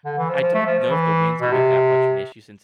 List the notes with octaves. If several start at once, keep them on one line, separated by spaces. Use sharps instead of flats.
D3
E3
F3
F3
A3
F3
F3
E3
B2
C3